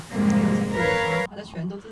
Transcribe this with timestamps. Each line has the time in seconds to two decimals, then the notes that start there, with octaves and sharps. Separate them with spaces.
0.12 F2 G#2 C3 G3 G#3 A#3
0.74 A#4 B4 C#5 F5